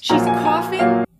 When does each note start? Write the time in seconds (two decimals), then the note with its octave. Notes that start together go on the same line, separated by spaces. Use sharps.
0.10 A#1 A#2 F#3 A#3 A#5
0.27 G#5
0.45 G#5
0.79 A#2 F#3 A#3 F5